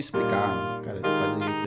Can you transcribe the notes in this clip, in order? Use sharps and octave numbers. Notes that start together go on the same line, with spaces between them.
A#2 G3 A#3 D#4 F4
D#3 G#3 D#4 F4 G4 A#4
F4
D#4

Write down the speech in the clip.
explicar, cara, faz desse jeito